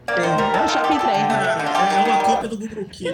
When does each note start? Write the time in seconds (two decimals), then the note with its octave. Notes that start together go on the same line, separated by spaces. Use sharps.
0.08 A#3 D5
0.23 D#3 C5
0.38 G3 A#4
0.54 D#3 A4
0.68 D#3 F4
0.84 G3 G4
0.91 A4
0.99 D3 G4
1.14 D3
1.30 A3
1.44 A3
1.59 D3
1.66 F4
1.74 G3 G4
1.90 D#3
2.05 D#3
2.20 G3